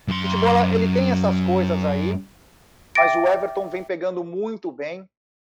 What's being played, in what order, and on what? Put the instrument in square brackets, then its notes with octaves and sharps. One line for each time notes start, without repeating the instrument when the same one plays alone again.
[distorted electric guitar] F#2 C6
[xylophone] E5 G5 D6 A6 A#6 D7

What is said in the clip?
futebol ele tem essas coisas aí, mas o Everton vem pegando muito bem.